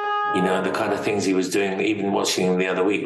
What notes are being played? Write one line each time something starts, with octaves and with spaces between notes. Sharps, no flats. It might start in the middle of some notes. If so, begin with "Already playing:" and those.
Already playing: G#4
D#2 C#3 G#3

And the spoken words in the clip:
you know, the kind of things he was doing, even watching him the other week